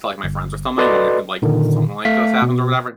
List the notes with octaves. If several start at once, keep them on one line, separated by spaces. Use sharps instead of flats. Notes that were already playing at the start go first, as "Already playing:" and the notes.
G1
F#4 A4 B4 D5 D#5 C6
A#2 D3 D#3
A3 F5 B6
B2